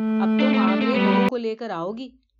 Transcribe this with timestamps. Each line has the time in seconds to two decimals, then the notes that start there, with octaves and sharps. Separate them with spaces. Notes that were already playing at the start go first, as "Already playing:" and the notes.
Already playing: A3
0.40 D4
0.54 C4
0.68 D4
0.81 C4
0.94 G3 B3